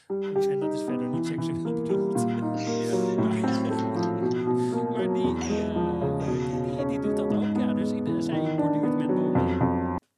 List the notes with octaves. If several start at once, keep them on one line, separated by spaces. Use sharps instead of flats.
G3
G4
D#4
B3
E3
E3
A#3
G3
A#2
D#4
A#3
F#3
A2
C4
A3
F3
B2
B2
A#3
F#3
E2
G#3
F3
C#3
B2
B2
C#4
G#3
G#2
B3
G#3
E3
D#3
D4
B3
F#3
F2
F2